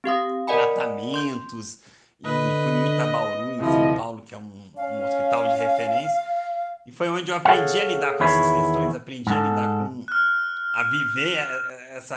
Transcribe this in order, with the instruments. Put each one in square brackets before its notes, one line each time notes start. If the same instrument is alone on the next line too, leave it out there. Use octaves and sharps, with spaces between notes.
[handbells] C4 G4 F5 D#6
A#4 D5 D#5 F#5 G#5 B5
C6 G6
[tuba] D3 [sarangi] B4 [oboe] D#5
[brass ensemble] D2 E4 D#5 [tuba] C3 [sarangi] F3
[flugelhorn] C#4 [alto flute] F5
[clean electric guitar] G#4 A4 C5 C#5 F5 F#5
E2 D#3 E4 G#4 B4 C#5
G#2 A4
[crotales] F6 F#6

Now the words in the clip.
tratamentos, e fui muito a Bauru, em São Paulo, que é um, um hospital de referência, e foi onde eu aprendi a lidar com essas questões, aprendi a lidar com. a viver essa